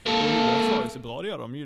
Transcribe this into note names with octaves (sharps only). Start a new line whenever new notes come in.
A#3 A4